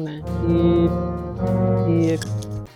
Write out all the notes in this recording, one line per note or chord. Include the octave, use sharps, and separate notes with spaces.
D#2 A2 F3
C2 A2 F#3 A#3
G#2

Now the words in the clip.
né? E, e